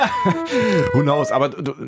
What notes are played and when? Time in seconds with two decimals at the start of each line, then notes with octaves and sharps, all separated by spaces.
0.08 B5
0.33 E4
0.50 B4
1.10 D#5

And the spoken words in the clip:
Who knows? Aber